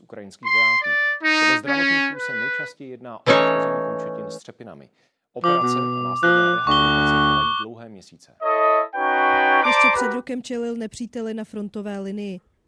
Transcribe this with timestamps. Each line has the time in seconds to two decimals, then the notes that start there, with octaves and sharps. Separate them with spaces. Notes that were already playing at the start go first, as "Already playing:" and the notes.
0.46 C6
0.81 D5
1.22 D#4
1.67 C#4
2.15 B4
3.26 E3 A3 C#4 D#4 C#5
5.44 F3 D6
5.62 B2
6.23 F3 F#6
6.67 D2 C#6 G7
8.42 E4 A4 C#5 D#5
8.95 C#4 D#4 F#4 B4 C#5 G5
9.63 C5 D5 A5 A#5 D6
9.96 F#4 G4 A#4 B4